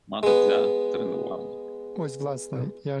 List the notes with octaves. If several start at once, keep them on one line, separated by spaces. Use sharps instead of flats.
G#3 B3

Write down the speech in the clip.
мати для тренування. Ось, власне, я